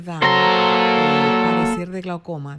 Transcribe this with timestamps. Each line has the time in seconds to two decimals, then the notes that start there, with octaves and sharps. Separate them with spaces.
0.22 F#3 A#3 A4 C5 A#5 C6